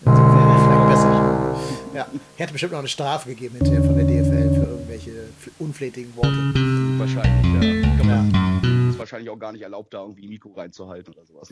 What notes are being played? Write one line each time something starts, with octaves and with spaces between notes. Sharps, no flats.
C2 B2 D3 G#3
E2 D3 C#4
C#3
C3
B1
F2
A3
C#2
G#2
F#2
B2